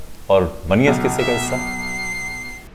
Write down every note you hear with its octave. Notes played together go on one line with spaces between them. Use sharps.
B1
E5
C7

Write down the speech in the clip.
और बनिए इस किस्से का हिस्सा।